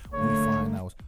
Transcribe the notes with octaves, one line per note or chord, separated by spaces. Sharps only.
D3 A3 A#3 C#5